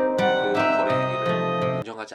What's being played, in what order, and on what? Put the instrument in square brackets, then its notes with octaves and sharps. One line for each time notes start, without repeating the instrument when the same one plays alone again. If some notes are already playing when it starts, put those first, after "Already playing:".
Already playing: [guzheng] C4 D#4 G4
[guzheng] G3 [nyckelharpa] F#5
[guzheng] C4 D#4 G4 [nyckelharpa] E5
[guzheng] C3 [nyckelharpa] D#5
[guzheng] F3 A3
C3